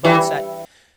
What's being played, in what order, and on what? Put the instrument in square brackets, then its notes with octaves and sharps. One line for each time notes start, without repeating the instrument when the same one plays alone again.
[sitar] E3 [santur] G3